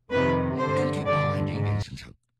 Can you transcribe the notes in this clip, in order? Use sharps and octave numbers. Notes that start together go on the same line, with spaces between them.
F2 C3 D#3 B4
G2 D3 C5
G2 D3 D5
G#2